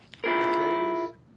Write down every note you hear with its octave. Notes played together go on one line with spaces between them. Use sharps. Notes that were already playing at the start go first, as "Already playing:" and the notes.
E4 F4 G#4 A#4